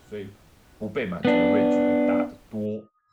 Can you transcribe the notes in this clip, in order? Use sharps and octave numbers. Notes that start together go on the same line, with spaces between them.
B3 D4